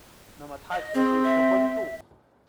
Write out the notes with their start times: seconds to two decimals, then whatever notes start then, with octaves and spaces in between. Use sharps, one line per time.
0.72 D#5
0.94 C4 G#4
1.24 E5